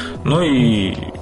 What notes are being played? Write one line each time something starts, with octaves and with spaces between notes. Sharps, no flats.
D3
D3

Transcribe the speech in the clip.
но и